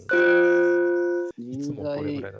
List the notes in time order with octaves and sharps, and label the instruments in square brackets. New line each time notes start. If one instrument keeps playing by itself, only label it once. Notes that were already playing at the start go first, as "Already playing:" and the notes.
[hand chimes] F4 C5 F#6